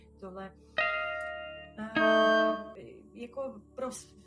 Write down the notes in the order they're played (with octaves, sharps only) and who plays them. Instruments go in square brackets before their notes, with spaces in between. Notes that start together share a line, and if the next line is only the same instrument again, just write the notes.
[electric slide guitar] D#5 F5
[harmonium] A3 [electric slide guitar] D#4 [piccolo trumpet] G6